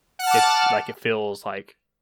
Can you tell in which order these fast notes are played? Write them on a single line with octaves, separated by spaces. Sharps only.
F#5 F6 A5 D6